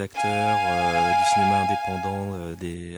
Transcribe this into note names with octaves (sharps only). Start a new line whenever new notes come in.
F5 G#5